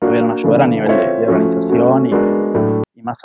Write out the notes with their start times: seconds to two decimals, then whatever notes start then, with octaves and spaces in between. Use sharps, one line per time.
0.02 A#3 D4 F#4
0.44 C#3 E3 A3 D4
0.86 C4 F4 A4 C#5 E5
1.27 F3 A3 C#4 F#4
1.69 A3 C#4 F#4
2.12 G#3 B3 D4 F#4 A#4
2.54 A2 F#3 A3 D4